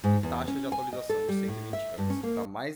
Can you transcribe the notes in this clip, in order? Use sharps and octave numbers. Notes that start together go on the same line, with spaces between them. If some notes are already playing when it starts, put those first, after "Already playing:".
G#2
E2
C#4
G#5
D#5
A4
G3
A2
E5
G2
C#4
A#3